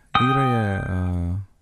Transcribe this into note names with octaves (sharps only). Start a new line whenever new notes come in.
G5 D#6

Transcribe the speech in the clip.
Igra je, uh,